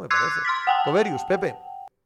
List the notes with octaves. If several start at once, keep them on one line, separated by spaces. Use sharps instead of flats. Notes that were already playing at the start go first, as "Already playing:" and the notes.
C6 D6 E6 F#6 G#6 C7
C6 F6 A6 B6
F#5 G5 A5